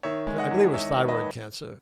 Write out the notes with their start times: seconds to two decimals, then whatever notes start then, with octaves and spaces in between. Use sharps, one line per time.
0.03 D#3 C#5 E5
0.27 G#3
0.38 D#5 F#5
0.51 E2
0.73 E2 C#5 E5
0.97 D#3
1.08 B4 D#5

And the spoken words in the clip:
I believe it was thyroid cancer.